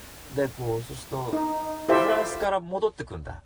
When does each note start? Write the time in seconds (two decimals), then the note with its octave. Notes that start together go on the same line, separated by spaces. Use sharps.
1.33 D#4
1.89 E4 F4 G4 A4 C5 E5